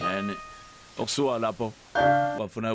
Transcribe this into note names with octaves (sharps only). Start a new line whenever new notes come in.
D#5
C#3 D4 F5 G6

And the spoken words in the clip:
then okusuka lapho wafuna